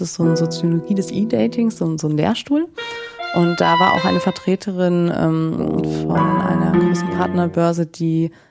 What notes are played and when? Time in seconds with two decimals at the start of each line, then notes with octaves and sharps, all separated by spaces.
0.22 E3 B3 E4 F#4 B4
2.77 A#4
3.20 F5
3.63 B5
3.95 C5
5.58 D#2
6.15 A1 F#3 B5 C#6
6.74 F3
7.07 F#2